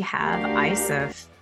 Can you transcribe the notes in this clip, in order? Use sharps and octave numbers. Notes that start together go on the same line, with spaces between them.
D2 D4 F#4 G4 A#4 F5